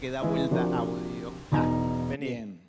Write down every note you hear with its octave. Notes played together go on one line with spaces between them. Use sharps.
E3 G#3 E4
C3 F3 D4 F#4 A#4
E1 D#4 A#5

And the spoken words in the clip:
que da vuelta audio. vení,